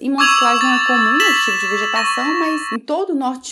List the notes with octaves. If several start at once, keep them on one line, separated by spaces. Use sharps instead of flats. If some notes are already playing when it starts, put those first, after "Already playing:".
C#6 D6 E6 G#6 F7 F#7
A6
B6 E7 F#7
C#6 A#6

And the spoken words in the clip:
Em Montes Claros não é comum esse tipo de vegetação, mas em todo o norte